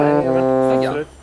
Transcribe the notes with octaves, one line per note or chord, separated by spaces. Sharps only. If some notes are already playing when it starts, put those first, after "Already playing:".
Already playing: D3
C3